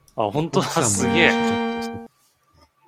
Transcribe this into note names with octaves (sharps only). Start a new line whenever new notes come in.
A#3 G5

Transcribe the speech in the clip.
あ、本当だ、すげえ